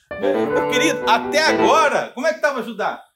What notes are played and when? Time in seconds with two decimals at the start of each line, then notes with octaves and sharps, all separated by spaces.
0.11 D5
0.22 G2
0.34 A2
0.45 D3
0.50 B4
0.56 D3 A4
0.71 B4
1.01 B2 B4
1.23 G4
1.47 A2 B4
1.55 G4
1.58 A2
1.62 A4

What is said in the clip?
Meu, meu querido, até agora, como é que estava Judá?